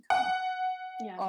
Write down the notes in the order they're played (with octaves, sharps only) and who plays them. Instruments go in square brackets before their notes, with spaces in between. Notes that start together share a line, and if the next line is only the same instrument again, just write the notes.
[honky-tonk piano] F#5